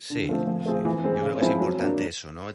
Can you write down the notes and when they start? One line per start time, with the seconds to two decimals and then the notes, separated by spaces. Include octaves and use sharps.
0.10 D3
0.29 F3 A3 C4
0.47 F3
0.66 A3 C4 F4 G#4
0.85 E3
1.04 G#3 C4
1.22 C#3
1.41 F3 G#3 C4 E4
1.60 F#3
1.79 A#3 D4